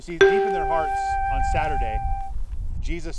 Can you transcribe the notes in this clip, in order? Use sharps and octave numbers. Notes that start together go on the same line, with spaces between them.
G4 G5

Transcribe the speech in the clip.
see, deep in their hearts on Saturday, Jesus